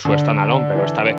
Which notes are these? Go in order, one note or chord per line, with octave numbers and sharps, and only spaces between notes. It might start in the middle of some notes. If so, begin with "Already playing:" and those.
D3
E3